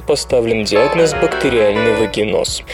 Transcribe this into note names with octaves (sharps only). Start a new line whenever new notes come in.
E4 F4 G#4 A4 C#5 D5
G#2 F#3 B3 D#4 B4
C3 F3 F#3 A#3 G#4 A#4
G3 C4 E4 F#4 G4 A#4
G#3 A3 A4
D4 B4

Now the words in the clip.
поставлен диагноз бактериальный вагиноз.